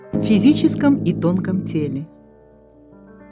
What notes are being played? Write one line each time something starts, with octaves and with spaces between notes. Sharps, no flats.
A1 G#2